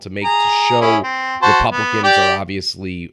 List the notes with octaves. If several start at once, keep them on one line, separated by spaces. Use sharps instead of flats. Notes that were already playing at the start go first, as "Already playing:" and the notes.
G#4 A#5
C#4 E4 G#4
C4
F#4 C5 A5
B3
G4 D5 G5